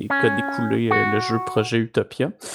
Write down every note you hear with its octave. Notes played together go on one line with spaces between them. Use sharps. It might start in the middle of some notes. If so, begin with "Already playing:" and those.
C#4
F#4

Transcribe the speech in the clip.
qu'a découlé euh, le jeu Projet Utopia,